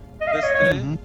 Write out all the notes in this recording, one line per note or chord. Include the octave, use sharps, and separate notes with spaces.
D#5
F5
D#5
C#5
C#5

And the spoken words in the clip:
Bystry, Mhm.